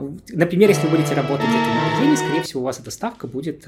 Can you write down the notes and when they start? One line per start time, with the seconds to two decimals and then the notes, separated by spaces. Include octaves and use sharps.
0.65 D3 E3 E4
1.40 A#3 E4 A4 A#4
1.70 D#3 E3
2.00 F#4 A#4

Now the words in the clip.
Например, если вы будете работать где-то в магазине, скорее всего, у вас эта ставка будет